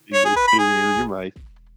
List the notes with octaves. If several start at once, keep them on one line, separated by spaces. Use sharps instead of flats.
C#5
G#4
B4
B5
G#4